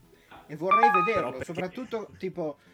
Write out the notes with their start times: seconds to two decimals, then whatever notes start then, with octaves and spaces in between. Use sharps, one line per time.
0.71 D6
0.83 G#5
0.94 D#6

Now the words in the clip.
E vorrei vederlo, perché... soprattutto tipo,